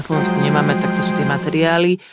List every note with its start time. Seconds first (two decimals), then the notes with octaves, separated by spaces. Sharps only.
0.12 F3 F#3 G#3 C5 G5